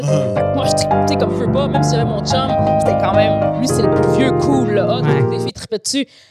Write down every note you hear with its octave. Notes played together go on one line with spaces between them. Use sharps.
G2 C5 D#5
G1 D5 F5
G1 D#5 G5
G2 F5 G#5
F3
D2
D3 F5 G#5
D2
G#1 F5 G#5
D#5 G5
G#1
D#5 G5
G#1 D5 F5
G#1 D#5 G5
D#3 D5 F5
F1 F4 G#4
D#4 G4
A#4
F1 F4 G#4
D#3 F4 G#4
A#2 F4 G#4
F3
A#2 G4 A#4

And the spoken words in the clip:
Uh-huh. Fait que moi, je trippais comme je veux pas, même si j'avais mon chum, c'était quand même, lui, c'est le plus vieux, cool, le hot, Ouais. toutes les filles trippaient dessus.